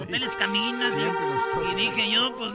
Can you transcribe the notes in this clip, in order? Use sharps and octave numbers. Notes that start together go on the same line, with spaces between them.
G4 A#4